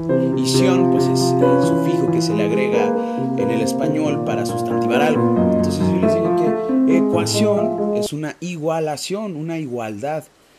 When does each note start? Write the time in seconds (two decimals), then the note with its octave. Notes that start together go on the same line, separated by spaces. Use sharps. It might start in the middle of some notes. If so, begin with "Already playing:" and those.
Already playing: E3
0.09 C3 C5
0.32 C3
0.54 C3
0.59 C5
0.76 F3
0.97 C3
1.20 F3
1.41 C#4 B4
1.63 E3
1.85 F4
2.08 E3
2.30 G#3
2.51 G#3
2.73 A#3 B4
2.95 A#3
3.17 C3
3.39 A#3 B4
3.60 C3 C5
3.83 D#3 C5
4.04 A#2 D5
4.27 A#2
4.49 A#2
4.71 A#2
4.93 B3
5.15 A#2
5.36 F#2 D#5
5.59 F#2
5.80 F#2
6.03 A3 E5
6.25 F3
6.46 A3
6.69 C4
6.90 G#3
7.12 A2
7.34 G#3 D#5
7.56 F3 E5
7.78 G#3 D#5